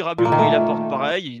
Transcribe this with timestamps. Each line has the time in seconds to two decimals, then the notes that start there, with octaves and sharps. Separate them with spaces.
0.18 A#2
0.25 A#3
0.32 D#3
0.39 A3